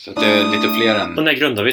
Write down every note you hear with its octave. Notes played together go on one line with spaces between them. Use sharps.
A3 D4 E4 D5 D#6